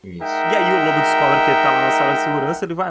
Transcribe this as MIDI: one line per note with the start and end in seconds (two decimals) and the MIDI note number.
0.22 2.58 56
0.22 2.58 63
0.22 2.58 70
0.22 2.58 76
0.22 2.58 78
0.22 2.58 79